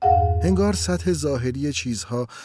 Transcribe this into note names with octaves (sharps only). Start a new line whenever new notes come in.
E2 G2 G#4 F5 F#5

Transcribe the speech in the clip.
هنگار سطح ظاهری چیزها